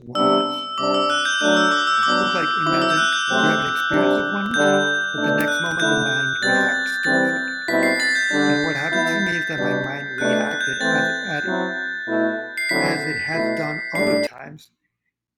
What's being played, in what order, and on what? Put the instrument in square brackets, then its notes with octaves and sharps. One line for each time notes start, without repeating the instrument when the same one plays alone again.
[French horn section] C3 G3 B3 D4 [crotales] E6
[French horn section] C3 G3 D4 [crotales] D6
[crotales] E6
F#6
G6
[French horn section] F#3 A3 D4 [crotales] F#6
[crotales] E6
D6
E6
[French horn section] F#3 B3 D4 [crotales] D6
[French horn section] F#3 C4 E4 [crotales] D6
[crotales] E6
G6
F#6
G6
[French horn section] C3 F#3 A3 C4
C3 G3 D4
[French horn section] D3 G3 D4 [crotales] G6
[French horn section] B2 A3 D4
[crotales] F#6
[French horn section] D3 A3 E4 [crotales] G6
[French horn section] B2 G3 C4 [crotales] A6
[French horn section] E3 G3 C4 E4 [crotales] A6
[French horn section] B2 G3 C4 E4 [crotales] B6
[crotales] C7
A6
G6
[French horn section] D3 G3 D4
[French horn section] E3 B3 E4 [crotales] G6
[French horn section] B2 G3 D4
[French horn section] B2 A3 D4 [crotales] F#6
[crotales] G6
[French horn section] E3 A3 C4 [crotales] A6
[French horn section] F#3 C4 E4
B2 A3 E4
[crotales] C7
[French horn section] D3 F#3 C4 E4 [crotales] B6
[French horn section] B2 A3 E4
[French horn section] A2 G3 D4 [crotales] C7